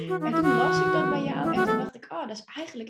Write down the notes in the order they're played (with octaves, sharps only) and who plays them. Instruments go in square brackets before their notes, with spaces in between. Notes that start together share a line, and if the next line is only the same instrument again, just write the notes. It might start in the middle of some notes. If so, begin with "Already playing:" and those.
Already playing: [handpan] E3
[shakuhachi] F#4
D#4
E4
[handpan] E3 [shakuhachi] F#4
[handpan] D#3
E3
D#3
E3
F#3
A3
C4
[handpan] A3 [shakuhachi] E4
[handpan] G#3 [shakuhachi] F#4
[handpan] F#3 [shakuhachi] A4